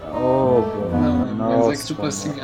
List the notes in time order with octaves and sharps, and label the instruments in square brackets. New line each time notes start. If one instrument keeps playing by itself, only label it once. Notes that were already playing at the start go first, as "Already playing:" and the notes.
[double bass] D#4
A3
F2 B3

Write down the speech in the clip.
Ô, boa. Não, Nossa, mas é que tipo assim, mano.